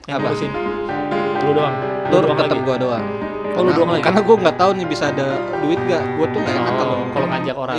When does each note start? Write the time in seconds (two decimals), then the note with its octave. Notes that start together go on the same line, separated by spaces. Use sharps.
0.19 G#3 D#4
0.42 G#3
0.54 F4
0.66 G#3
0.89 D3 G4
1.11 G#3 F4
1.35 D3 G4
1.58 C3 G4
1.82 G3 G#4
2.05 C3 G4
2.28 C3 D#4
2.51 C3
2.64 G4
2.75 G3
2.98 G#3
3.21 G#3 D#4
3.44 G#3 D4
3.67 B2 D#4
3.91 B2 F4
4.14 B2 G4
4.37 B2 G#4
4.61 B2 G4
4.84 G3 F4
5.06 B2 D#4
5.30 G3 F4
5.53 G3 G4
5.77 B2 G4
6.00 B2
6.23 B2
6.38 D#4
6.46 B2 F4
6.70 G#3
6.93 B2
7.16 F3 D#4
7.32 D#4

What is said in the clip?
Yang Apa? ngurusin? Lu doang. Lu Tur doang tetap lagi. gua doang. Oh, lu Karena- doang lagi? Karena gua nggak tahu nih bisa ada duit gak. Gua tuh nggak enak oh, kalau kalau ngajak orang.